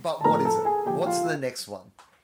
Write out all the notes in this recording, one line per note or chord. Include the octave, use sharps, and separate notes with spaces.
A5
A2 F3 A#3 A#4 A#5
A4 A5
G#4 G#5
A#2 F3 G#3 G4 G5
F4 F5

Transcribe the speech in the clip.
But what is it? What's the next one?